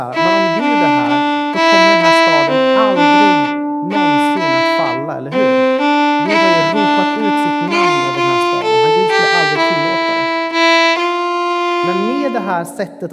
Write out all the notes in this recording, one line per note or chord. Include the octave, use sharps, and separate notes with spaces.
E4
D4
D4
E4
E4
C4
D4
D4
E4
C4
D4
E4
D4
D4
F4
F4
A4
G4
E4
E4
F4